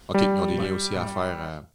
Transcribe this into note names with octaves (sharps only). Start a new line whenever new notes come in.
G3